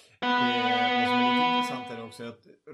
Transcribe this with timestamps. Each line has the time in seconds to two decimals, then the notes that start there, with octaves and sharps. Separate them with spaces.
0.23 B3 F#5